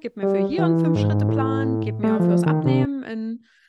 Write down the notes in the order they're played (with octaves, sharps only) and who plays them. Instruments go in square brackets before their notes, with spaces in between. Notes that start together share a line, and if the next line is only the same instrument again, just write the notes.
[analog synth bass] G3
E3
G#2
A2
A3
F3
D#3
C3